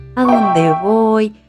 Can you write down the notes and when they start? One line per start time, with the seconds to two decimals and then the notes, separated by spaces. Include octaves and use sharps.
0.25 C#6
0.29 G5
0.32 E5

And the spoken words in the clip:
a dónde voy.